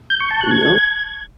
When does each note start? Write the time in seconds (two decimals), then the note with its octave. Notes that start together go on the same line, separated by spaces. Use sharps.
0.10 G6
0.20 C#6
0.31 A5
0.41 F#6
0.51 G#6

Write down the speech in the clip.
Entendeu?